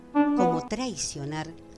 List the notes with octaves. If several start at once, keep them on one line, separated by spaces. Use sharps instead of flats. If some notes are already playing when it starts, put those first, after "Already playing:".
D4
B3